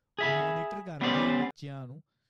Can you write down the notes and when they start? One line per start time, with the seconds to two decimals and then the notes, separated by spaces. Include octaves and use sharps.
0.19 G#4 E5 B5
1.01 G3 B3 C#4 C5 D5